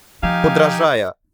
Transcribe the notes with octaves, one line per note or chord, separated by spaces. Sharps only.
F3 D#4 G4 F5 G#5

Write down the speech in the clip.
подражая